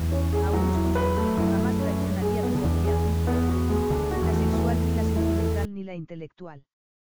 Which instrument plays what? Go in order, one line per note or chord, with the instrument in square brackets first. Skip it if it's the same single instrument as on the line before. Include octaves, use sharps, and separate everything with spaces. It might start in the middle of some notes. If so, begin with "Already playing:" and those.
Already playing: [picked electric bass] E2 E3
[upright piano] C#4
G#4
F#3
E4
B4
A3
[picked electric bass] F#2 F#3 [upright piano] E4
[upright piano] A3
C#4
D4
G#4
B3
[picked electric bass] D3
[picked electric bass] E2 E3 [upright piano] D4
[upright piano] G#4
G#3
B3
F#4
G#3
[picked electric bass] D2 D3 [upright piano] D4
[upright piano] F#4
[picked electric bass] E2 E3
[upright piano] A3
[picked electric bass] E2 E3 [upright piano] E4
[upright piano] A4
A3
E4
A4